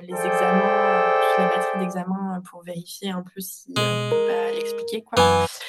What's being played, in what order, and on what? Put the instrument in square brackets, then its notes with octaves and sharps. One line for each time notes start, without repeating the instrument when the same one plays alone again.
[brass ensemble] G#4 A4 C5 D5 E5 G5
[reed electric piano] B2 [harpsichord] G#3
[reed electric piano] A#4
[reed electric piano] F#2 G#5 [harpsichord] E3 B3